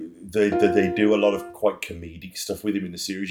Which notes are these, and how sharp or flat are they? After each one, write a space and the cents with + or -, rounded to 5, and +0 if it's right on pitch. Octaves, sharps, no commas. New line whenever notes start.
F4 +0 A#4 +40